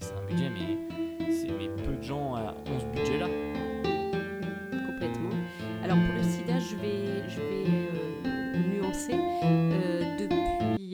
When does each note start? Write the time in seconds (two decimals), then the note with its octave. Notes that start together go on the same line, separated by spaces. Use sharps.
0.01 G2
0.31 F3
0.60 E4
0.90 E4
1.20 E4
1.48 G2
1.78 D2
2.08 D2
2.37 D2
2.66 D2
2.96 D3
3.25 D2
3.55 C4
3.84 G4
4.13 G3
4.42 G3
4.72 C4
5.01 A#2
5.31 F3
5.59 A2
5.90 F3
6.19 F3
6.48 F3
6.78 A2
7.06 C4
7.37 D3
7.65 F3
7.95 D3
8.24 C4
8.54 F3
8.83 D4
9.12 F4
9.42 E3
9.71 D4
10.01 D4
10.31 F4
10.60 A2